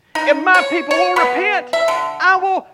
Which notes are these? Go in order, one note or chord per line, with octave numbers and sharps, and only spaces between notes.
D#4
C#5
C#5
B3
E5
D3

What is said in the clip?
If my people will repent, I will